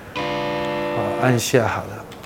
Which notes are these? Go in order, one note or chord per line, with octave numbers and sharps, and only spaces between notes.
D4 F4 B4